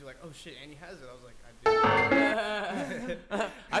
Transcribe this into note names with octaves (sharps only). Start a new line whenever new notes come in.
A4
G#1
C7
C#4